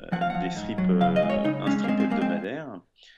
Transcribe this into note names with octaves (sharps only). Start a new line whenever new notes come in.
F3 F#5
F5
F3 F#5
G#2
F#3
C#3 F5
D#5
G#3
C#5
C#3 D#4
G#3 C#4
A#3
G#3 C4
C4
G#3 A#3
C4